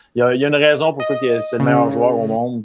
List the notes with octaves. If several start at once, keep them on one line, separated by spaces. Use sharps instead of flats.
D#5
C#3